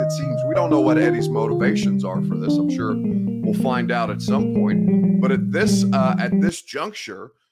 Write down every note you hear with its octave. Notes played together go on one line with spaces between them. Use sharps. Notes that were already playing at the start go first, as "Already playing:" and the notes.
Already playing: D#3 D#5
C3
C3 D5
D#4
D#3 D#4
F4
D#3 G4
G#4
C3 F4
G3
G#3
C3 G3
D#3 G3
A#3
F3 D4
C4
A#2
A#3
G#3
A#2 G3
A#3
F3 G#3
A#3
F3
A#2
G#3
A#2 A#3
G#3
F3 G#3
G3
F3 G3
A#2
G#3
A#2 G3
F3
F3 G3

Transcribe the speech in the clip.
It seems we don't know what Eddie's motivations are for this. I'm sure we'll find out at some point. But at this uh, at this juncture,